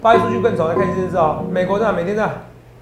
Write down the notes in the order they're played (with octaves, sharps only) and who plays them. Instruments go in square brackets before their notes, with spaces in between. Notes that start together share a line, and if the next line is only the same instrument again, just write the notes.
[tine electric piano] A2 F#3 A#3 D4 [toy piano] F#4
[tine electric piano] F#2 D3 F3 A#3 C#4 [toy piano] F#4
[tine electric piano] F3 G#3 C#4 F4 A#4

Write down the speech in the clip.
八月数据更丑，来看一件事哦。美国这每天这样，